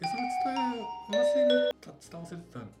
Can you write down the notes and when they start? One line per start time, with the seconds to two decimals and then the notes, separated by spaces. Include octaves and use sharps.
0.04 G5
0.18 F#5
0.56 A#5
1.13 D5
1.50 B4